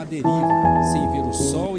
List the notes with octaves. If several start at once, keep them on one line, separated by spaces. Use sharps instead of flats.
E3 A5
G#5
A5
E2 G#5
A5
E2
C#3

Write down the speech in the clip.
à deriva, sem ver o sol